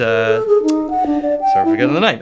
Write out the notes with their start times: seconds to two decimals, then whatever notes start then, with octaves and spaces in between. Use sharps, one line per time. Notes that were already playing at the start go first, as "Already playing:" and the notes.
0.07 A#4
0.26 A4
0.47 G#4
0.63 D#4
0.90 F#5
1.06 D4
1.22 D5
1.41 G5
1.65 E4
1.80 D4